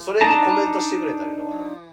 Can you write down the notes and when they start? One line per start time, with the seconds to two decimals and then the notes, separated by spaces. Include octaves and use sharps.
0.21 D4 D#4 A5 A#5